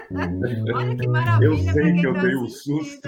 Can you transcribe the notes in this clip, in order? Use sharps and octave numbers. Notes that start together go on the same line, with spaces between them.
F#2
F2
F#2
B2
A2
B2
B2
A2
F#2
F3
F#3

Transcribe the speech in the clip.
Olha que maravilha. Eu sei que eu tá dei um susto.